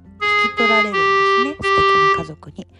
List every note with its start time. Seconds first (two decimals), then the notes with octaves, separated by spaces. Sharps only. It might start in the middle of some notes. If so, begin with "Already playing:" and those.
0.21 G#4
0.57 G#4
0.93 G4
1.63 G4